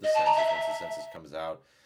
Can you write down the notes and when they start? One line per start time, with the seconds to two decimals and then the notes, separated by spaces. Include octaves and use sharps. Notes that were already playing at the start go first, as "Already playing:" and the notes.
0.04 D#5
0.15 A5
0.25 A#5
0.36 E5
0.47 E5